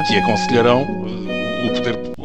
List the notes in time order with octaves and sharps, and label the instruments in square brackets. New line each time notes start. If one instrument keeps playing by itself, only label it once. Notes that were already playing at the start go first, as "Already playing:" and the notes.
Already playing: [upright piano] G#2 B3 [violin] G#5
[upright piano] F#3
G#2
F#3
[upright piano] B3 [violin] D#5
[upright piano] B3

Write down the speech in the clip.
E que aconselharão uh, o poder